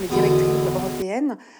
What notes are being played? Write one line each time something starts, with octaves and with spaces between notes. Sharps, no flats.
E2 B2 D3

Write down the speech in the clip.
les directives européennes,